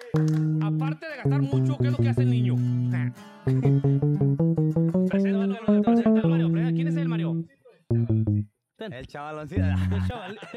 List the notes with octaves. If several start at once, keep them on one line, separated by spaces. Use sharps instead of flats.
D#3
C#3
C3
B2
A#2
B2
C3
C#3
C#3
D3
C#3
E3
D#3
E3
F#3
G3
G#3
A#3
A3
E3
A#2
A2
G#2
F#2